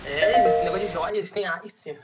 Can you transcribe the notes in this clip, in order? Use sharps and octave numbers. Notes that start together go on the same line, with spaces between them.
D#5
F5
A#4